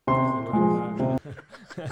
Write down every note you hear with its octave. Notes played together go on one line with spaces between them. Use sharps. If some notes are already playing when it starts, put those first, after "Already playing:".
C3 C6
F3 G#3
C3